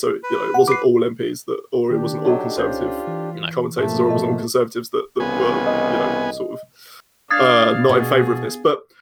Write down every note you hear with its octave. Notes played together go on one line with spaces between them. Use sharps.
B4
F#5
B4 D6 C7
D#3 A#3 D4 G4
F#3 D#4 A4 C#5 D#5
C#2 C#4 D#4 F4 A4 C5 C#5
E3
G#2 B2 F3 A3 A#3
A4 D#5
C2 C#3 E3 B3 G#5
D#5
D4 F5 D#6 G#6 A6
B2 G#4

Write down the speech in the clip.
So you know, it wasn't all MPs that, or it wasn't all conservative No. commentators, or it wasn't all conservatives that that were you know sort of uh, not in favour of this. But